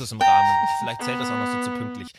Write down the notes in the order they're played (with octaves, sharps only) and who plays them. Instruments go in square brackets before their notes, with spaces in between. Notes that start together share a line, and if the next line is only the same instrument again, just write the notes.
[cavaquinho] G5 [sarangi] A#5
[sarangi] B3